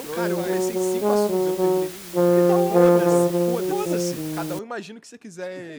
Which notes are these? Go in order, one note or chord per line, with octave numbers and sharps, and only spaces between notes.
F3
F#3
F#3
G#3
F#3
F#3
F3
F3
F3
F3
F#3
F3
D#3